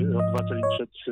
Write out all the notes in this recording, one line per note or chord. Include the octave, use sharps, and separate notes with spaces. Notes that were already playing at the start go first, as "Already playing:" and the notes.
Already playing: G#2 F3
D#5
C#5